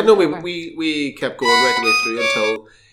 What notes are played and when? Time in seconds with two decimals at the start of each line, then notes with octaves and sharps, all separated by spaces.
1.44 F#5 B5
1.84 D#6
2.18 C#5 D6